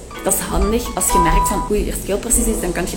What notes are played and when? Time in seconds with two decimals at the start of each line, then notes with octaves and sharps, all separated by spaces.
0.11 D6
0.15 B3 D4 F#4 C#6
0.61 D6
0.85 C#6
1.00 C#6
1.09 B3 E4 G4 B5
1.31 B5
1.50 B5